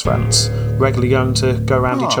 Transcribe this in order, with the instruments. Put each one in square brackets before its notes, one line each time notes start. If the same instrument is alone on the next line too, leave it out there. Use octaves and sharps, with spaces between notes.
[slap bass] D1 C#3